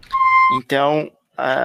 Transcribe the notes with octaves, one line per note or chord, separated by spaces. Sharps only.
C6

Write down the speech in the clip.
então,